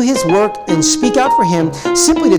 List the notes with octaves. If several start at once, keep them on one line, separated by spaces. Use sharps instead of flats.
C5
G#5
D#4
G#4
A#5
C#2
F4
E4